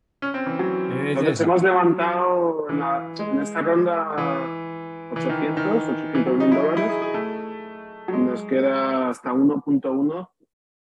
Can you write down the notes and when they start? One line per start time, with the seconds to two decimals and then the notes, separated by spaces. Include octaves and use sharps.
0.22 C#4
0.34 C4
0.46 E3
0.59 F#3
1.71 F#3
2.69 E3
3.19 G#3
4.18 E3
5.16 E3
5.29 D#3
5.57 D#3
6.15 E3
6.27 F#3
6.40 D#4
6.52 E4
6.64 E4
6.77 E4
6.90 G#4
7.02 G#4
7.14 A3
8.08 F#3
8.13 G#3